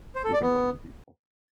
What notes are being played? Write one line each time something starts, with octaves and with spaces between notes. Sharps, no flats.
C5
A4
D5
B3